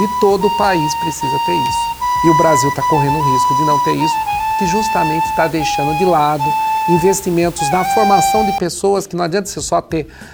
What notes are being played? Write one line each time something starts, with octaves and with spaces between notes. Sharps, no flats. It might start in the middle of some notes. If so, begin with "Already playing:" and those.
Already playing: B5
A#5
A#5
B5
B5
A5
A5
B5
A#5
A5
G#5
A5
G#5
A5
G#5
F#5
G5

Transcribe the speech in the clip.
E todo o país precisa ter isso. E o Brasil está correndo o risco de não ter isso, porque justamente está deixando de lado investimentos na formação de pessoas, que não adianta você só ter